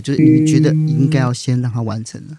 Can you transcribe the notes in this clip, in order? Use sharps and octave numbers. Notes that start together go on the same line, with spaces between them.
D#3